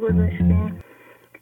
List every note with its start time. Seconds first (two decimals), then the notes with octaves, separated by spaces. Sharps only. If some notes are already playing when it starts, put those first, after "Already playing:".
0.09 F2
0.40 F2